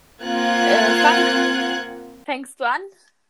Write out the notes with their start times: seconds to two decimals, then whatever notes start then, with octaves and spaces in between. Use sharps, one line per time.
0.23 A#3 C4 F4 F#5 F#6 G#6